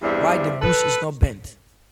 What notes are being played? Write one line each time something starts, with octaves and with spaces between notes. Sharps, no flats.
E2 G2 C3 D5 E5
A4 B4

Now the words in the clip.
why the bush is not burnt.